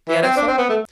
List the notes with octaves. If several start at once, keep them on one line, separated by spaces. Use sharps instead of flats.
E3
C4
D4
C4
B3
A3